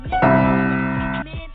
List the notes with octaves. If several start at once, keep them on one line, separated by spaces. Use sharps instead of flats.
F#5
C2 C3 G3 E5